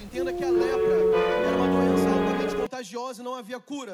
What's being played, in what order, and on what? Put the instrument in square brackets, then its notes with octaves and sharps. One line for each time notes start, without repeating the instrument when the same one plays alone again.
[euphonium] F4
[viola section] F#3 [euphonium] A4
[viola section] F3 B4 D5
[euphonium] F#2 [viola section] C#4
[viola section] D3 G#3 G#4